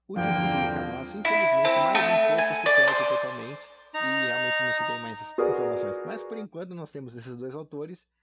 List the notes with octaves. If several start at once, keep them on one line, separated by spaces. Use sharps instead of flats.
E2 G2 D3 F3 A#3 C4 G5
E4
C4
A3
G#5
D5
C5
D#4 A#5
F#4 G#4 A#4 B4 D5